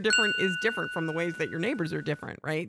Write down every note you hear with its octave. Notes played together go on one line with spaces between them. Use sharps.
F#6 F7